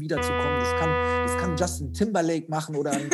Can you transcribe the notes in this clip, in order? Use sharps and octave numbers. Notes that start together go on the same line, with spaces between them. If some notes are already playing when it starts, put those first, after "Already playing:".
E2 B3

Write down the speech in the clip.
wiederzukommen. Das kann, das kann Justin Timberlake machen oder